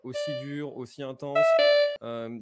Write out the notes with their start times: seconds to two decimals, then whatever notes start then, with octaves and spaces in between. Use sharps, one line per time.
0.15 D5
1.36 E5
1.59 D5